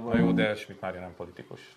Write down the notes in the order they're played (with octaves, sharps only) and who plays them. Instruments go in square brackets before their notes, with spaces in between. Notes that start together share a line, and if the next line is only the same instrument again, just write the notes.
[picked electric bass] A#3
F3
C#4